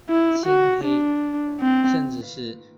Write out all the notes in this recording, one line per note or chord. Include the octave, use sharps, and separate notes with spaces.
E4
F#4
D4
C4